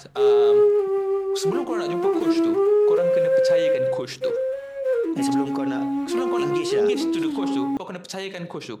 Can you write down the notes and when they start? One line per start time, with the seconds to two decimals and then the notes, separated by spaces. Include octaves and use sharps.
0.17 G#4
0.79 G4
1.41 G4
1.52 F4
1.69 E4
1.72 F4
2.04 G4
2.14 E4
2.20 F4
2.24 E4
2.35 E4
2.55 G4
2.66 G#4
2.97 C5
4.21 C5
4.29 A#4
4.36 C5
4.53 C#5
4.83 C5
4.94 A#4
5.04 E4
5.15 C#4
5.46 C#4
6.08 F4
6.70 G#4
6.94 C#4
7.01 E4
7.33 C#4